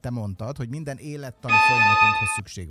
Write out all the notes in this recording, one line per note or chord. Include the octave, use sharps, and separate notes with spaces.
A5 D#6